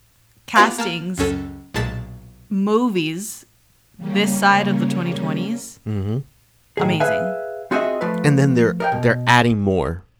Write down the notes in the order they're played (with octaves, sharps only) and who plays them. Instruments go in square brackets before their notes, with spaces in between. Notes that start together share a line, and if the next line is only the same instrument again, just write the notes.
[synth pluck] B3 F4 G4 B4 D5 F5
A#3 A5 F6
C#2 F#2 C#4 A4
B1 A#2 G#3 A5 A6 B6
[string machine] C#3 G3 A#3 C#4
[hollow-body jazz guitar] A2 D#3 G#4
G#4 B4 E5 F5 G#5
C4 F4 F#4 G#4 D#5 E5
F3 A3 F4 B4
A#4 D#5 G5
B2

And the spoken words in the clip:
castings movies this side of the 2020s. Mm-hmm. Amazing. and then they're they're adding more.